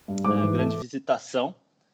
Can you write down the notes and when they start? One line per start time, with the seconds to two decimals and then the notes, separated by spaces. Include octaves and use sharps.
0.08 G2
0.24 G#2 D6
0.42 E3
0.59 A3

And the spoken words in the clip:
uh, grande visitação